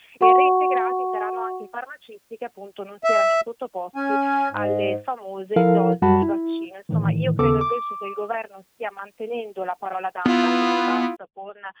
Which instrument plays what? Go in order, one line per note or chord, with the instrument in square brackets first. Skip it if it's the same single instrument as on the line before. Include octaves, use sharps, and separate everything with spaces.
[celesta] F#4 F#5 C#6
[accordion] E5
[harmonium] C#4 G#5
G#2
[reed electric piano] F3 E4 A4 A#4 F5
F#2 G3 F#4 F#5 A5 B5
E4
A2 D#3 E3
D#2 C#3 B3 A4 D6 E6
D6
[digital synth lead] B3 [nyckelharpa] E4 F4